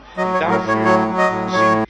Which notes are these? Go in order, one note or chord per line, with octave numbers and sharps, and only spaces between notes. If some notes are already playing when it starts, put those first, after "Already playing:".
F#3 D#5
C#5
A2
A#4
A2
C#5
F#3 C#5
F#3
D#5
A2
A2 C#5